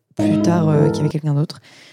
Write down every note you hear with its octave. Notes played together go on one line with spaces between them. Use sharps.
G#2 D#4
E4
G#2
A#4
E3 A4
A#4